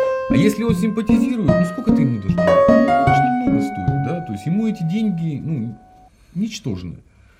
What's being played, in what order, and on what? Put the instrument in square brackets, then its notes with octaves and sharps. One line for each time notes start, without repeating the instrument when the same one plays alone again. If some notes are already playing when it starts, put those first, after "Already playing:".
Already playing: [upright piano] C5
[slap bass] A#3 C#4
F3
A#3 C#4
[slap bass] F3 [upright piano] D#5
[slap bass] A#3 C#4
F3
[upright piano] D#5
C#5
[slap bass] A#3 C#4 [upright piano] D#5
[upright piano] F5
[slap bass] C#3 [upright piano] F#5
[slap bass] C#4
G#3
C#3